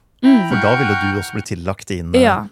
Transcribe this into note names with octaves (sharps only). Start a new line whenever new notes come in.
E4 G5 A#5 B5
F#5 G5 A#5 C#6 F6 G6